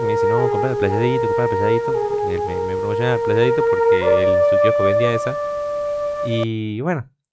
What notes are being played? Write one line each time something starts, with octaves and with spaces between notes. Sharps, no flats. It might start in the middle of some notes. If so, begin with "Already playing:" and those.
Already playing: A#4
G#4
A#4
G#4
A#4
D5
D5